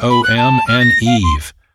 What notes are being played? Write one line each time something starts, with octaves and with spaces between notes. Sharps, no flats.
B5
F#6
A5
F6
A#6
F5
C6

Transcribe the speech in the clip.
O M, and Eve,